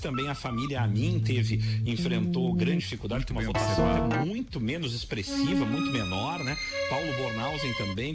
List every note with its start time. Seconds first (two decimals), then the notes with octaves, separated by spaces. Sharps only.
0.14 E6
0.49 D6
0.77 A2
1.98 F3
3.17 D#1
3.29 G1
3.55 G#2 A3 E4 F#4
3.78 F#1 E3 A#3
4.11 D#3 G3
5.26 C#4
5.69 D#6
6.36 C7
6.69 C#5
7.56 C6